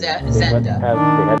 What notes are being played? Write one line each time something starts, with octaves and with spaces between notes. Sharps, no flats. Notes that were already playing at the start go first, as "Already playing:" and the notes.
C#2 A#2
G1
D#3 D4